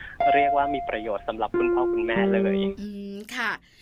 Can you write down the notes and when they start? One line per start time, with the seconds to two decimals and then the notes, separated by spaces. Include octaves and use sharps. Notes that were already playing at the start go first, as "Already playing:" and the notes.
0.20 F5
1.54 F4
2.16 G3